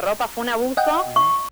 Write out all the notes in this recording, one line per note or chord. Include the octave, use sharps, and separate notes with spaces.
D#5 F#5 G5
C#6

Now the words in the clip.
ropa, fue un abuso. Uh -huh.